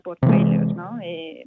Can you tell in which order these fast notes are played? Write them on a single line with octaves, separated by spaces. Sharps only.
C3 E3 A3 G#3